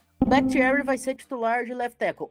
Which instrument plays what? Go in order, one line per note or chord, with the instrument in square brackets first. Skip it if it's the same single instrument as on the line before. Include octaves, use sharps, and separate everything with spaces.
[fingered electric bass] C4
A3
C4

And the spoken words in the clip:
Bakhtiari vai ser titular de left tackle.